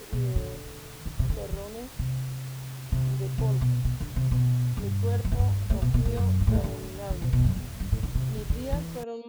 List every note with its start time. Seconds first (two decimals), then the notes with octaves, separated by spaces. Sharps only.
0.13 B2
0.36 D3
1.05 D3
1.19 C3
1.29 D3
1.52 D3
1.99 C3
2.92 C3
3.38 C3
3.61 B2
3.84 B2
4.00 D3
4.16 C3
4.31 B2
4.77 G2
5.25 G2
5.32 A2
5.39 G2
5.70 A2
5.82 B2
5.94 B2
6.05 A2
6.17 F#2
6.40 G2
6.47 A2
6.55 G2
6.64 D3
7.10 D3
7.22 B2
7.33 B2
7.39 E2
7.44 F#2
7.56 E2
7.80 G2
7.92 A2
8.03 D3
8.15 C3
8.37 D3
8.50 D3
8.72 E3